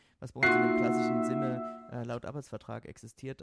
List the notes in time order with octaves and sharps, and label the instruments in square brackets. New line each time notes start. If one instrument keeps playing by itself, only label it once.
[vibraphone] A#3 D#4 F#5 [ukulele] F4 F#4 [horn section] E5 [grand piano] C7